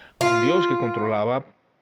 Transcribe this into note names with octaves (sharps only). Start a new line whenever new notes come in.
F4